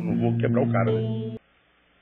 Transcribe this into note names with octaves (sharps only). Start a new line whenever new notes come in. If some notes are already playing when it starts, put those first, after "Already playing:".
Already playing: F3
A#2
A#2
A3